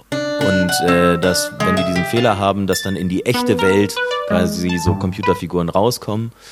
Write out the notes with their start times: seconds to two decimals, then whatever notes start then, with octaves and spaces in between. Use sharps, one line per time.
0.12 D4
0.41 D4
0.69 F#5
0.88 C4
1.23 D4
1.60 G#3
1.77 E5
1.96 G4
2.17 F4
2.73 A6
3.34 B3
3.59 A#4
3.96 B4
4.11 D5
4.30 G#3
4.69 A5
4.87 G2
5.23 B4